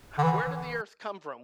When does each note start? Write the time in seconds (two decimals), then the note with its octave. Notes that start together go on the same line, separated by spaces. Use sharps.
0.18 D3
0.24 E3